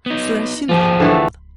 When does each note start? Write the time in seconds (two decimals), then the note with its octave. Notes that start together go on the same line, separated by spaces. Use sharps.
0.06 B3 D#4
0.69 F3 F4 G4 G#4
1.00 D3 E3 A3